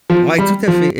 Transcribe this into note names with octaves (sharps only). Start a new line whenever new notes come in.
F3
G3
F3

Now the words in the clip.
Ouais, tout à fait.